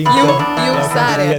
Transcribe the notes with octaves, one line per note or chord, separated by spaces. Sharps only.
E2 B4
B4
E3
C#5
E2 D4
E3
E2
E2
D3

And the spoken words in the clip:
inte. Jo, jo Jag så här är